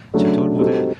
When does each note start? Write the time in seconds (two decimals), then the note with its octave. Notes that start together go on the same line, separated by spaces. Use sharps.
0.14 C#3 F#3 A3 D4
0.59 G3 C4 D#4 F#4 A4